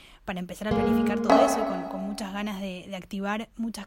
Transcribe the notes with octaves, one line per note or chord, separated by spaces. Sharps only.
G#3 A#3
C#4 E5 F#5 G5